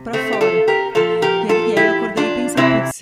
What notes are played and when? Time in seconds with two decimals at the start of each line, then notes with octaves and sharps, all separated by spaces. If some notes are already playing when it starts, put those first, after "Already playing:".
Already playing: C3
0.13 A3 C4
0.33 G4
0.41 F4 A4
0.68 G4 A#4
0.95 A#2 F3 F4 A4
1.22 G4 A#4
1.49 F4 A4
1.77 E4 G4
2.17 D4 F4
2.57 C3 E3 C4 E4